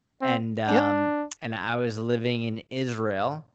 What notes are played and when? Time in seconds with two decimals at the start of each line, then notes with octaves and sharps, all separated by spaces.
0.22 C4
0.69 D4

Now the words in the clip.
and um, yep. and I was living in Israel,